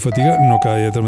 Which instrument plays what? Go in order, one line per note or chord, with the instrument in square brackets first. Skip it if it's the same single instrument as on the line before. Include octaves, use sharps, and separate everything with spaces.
[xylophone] E5
F#5
F#5
G5